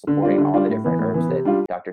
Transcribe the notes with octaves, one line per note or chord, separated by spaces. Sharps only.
D3
G3 D4 F4
D3
G3 D4 F4
A2
E3 B3
A2
E3 B3
C3
G3 D4 F4